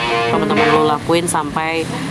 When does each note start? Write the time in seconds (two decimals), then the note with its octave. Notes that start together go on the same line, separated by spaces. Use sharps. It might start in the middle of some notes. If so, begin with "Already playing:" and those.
Already playing: A#2
0.10 A#3
0.33 G#3
0.50 G#3
0.57 G#2 A#3